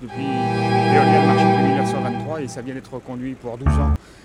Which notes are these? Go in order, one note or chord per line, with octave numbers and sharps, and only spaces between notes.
A#2 E3 G3 G4 G5 G#5
D2